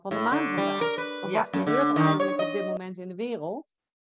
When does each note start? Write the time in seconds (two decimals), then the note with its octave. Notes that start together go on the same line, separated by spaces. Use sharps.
0.11 A2
0.32 D3
0.58 G3
0.81 A#4
0.98 B4
1.53 F#2
1.67 D3
1.96 D#3
2.20 C#5
2.39 D#5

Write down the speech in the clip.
van de maan vandaag? Of Ja. wat gebeurt er eigenlijk op dit moment in de wereld?